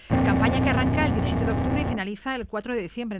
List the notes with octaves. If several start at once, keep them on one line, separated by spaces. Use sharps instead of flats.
D1 F2 A#2 C4